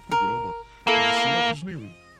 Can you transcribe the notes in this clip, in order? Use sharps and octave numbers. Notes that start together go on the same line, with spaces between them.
A#4
A#3 E4 A4